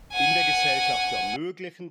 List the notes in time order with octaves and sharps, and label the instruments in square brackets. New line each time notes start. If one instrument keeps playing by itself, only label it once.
[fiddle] F#5 G#5